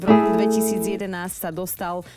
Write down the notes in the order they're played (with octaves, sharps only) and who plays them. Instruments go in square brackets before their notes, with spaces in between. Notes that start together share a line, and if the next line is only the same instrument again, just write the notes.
[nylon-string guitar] A3 E4 G#4